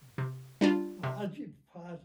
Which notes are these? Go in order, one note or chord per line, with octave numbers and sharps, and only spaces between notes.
C3
G3 D4 F4
C3